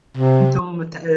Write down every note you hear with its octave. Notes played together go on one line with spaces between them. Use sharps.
C3